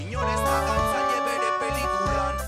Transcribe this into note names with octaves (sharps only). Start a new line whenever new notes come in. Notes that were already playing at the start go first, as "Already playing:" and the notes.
C#5
A3 B4
C#5
C#4 G4
E5
D5
A3 C#5
D5
C#4 G4
C#4
F#4
C#4 D5
F#4
C#4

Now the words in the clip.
Inorez da galtzaile bere pelikulan.